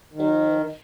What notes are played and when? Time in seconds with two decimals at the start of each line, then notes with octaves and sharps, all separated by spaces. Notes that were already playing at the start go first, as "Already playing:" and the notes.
0.13 D#3